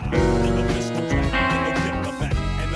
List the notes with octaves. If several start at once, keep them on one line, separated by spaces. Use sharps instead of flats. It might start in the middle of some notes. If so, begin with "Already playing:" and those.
A#2 E3 F#3
E3
C#3
C4 C#4 C5